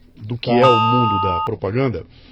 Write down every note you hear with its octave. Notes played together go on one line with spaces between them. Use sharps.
A5 D#6 F7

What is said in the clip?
do que Tá. é o mundo da propaganda,